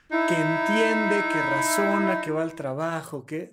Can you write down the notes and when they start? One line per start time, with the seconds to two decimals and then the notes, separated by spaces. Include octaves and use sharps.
0.12 D#4 E4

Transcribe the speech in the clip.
que entiende, que razona, que va al trabajo, que...